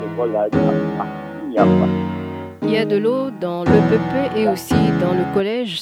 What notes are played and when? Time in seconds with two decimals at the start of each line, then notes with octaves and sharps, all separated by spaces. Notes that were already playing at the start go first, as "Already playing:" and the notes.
Already playing: G#2 E3
0.53 E2 D#3 G#3 C#4
1.57 F#2 D#3 F#3 A#3 D#4
2.62 D#3 G#3 D#4
3.66 E2 B2 F#3 B3 D#4
4.70 E2 C#3 G#3